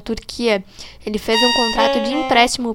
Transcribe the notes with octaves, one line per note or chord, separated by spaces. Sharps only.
A#5
C#4
C4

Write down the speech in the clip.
Turquia. Ele fez um contrato de empréstimo